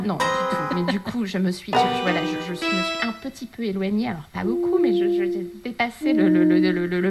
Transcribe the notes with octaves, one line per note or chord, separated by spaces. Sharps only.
C4 G#4 B4 C5 D#5 A#5 B5
B2 B3 G4 A#4 B4 F#5
D#4
E4 E5
F4
D#4